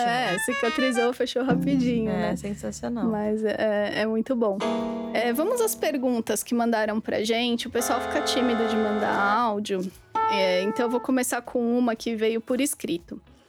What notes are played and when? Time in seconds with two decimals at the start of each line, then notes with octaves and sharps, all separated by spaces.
0.25 G#4
0.37 A5
0.50 C#5
0.63 D#4
0.79 D5
0.95 G5
1.50 D2 F3 C4 D4
4.60 G2 E3 A#3 G#4 C#6
7.78 A3 C4 G#4 A4 F5 F#5
10.15 A4